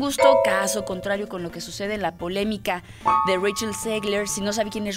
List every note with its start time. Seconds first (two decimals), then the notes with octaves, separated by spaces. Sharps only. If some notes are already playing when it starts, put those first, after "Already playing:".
0.18 C5 C#5 E5 A#5 B5
3.06 A5 C#6 D#6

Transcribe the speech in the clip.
gusto, caso contrario con lo que sucede en la polémica de Rachel Segler. Si no sabe quién es